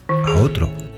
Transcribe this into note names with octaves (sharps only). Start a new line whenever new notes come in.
D#3
G#4